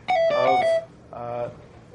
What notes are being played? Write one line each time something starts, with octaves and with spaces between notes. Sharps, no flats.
F#5
E5
D5
F#5
E5